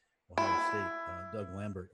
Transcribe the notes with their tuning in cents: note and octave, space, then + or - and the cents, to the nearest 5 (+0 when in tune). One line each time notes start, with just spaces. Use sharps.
E4 +15